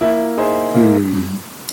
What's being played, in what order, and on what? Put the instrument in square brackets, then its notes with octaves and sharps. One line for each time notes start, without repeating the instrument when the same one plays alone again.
[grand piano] A#3 [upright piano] E4
[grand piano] D#4 G#4 C5 E5
A#3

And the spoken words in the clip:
うん。